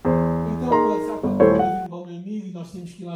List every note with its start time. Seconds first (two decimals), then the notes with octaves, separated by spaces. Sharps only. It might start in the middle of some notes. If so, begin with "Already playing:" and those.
0.05 E2 C5
0.71 D#4 G#4 A#4 A#5 C6
1.23 G1
1.40 D#1 A3 E4 C5 C#5
1.59 F#5